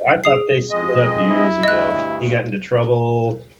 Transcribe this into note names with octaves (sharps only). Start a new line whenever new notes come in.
G#4 D#6 C7
F2 G#3 D#5
E4
D2 G2 D#5 F#6